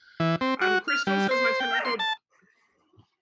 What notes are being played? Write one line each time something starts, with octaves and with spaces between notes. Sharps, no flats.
E3
C4
F#4
F6
G3
C5
G5
C6
A5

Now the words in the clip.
Um, Crystal says my 10 year old.